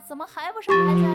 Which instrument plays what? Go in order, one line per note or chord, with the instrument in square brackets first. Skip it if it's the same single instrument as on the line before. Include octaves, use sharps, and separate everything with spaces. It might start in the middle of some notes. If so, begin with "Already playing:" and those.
[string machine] F3 [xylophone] G4 C#6 A6